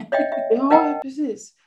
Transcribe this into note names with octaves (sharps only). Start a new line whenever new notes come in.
C#5 D#5 E5 G5
E5
A#4 D#5 F#5 G5 A5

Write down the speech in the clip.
Ja, precis.